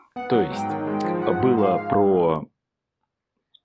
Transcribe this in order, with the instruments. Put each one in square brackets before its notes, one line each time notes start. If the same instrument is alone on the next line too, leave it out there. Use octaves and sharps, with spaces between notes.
[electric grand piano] B3 [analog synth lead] F#5
[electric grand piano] F#3
[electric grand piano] G#2 [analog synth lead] G5
[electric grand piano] D#3
[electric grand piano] G#3 [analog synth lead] G5
[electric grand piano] F3
[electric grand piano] F3 [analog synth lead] F#5
[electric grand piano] G#2
[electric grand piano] G#3 [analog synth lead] F5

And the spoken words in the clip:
То есть было про